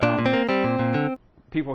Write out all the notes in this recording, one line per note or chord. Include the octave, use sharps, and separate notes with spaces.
A#2 D4
A#2
C4
A#3
G3 C4
A#2
A#2
D3